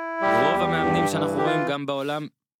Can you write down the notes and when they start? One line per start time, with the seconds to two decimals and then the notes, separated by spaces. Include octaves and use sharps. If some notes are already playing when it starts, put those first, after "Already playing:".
Already playing: E4
0.21 G3 G4
0.52 E2
0.83 G2
1.14 E3
1.37 G4
1.45 F4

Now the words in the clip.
רוב המאמנים שאנחנו רואים גם בעולם